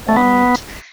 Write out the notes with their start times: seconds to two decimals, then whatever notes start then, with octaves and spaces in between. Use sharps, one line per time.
0.09 A3
0.17 B3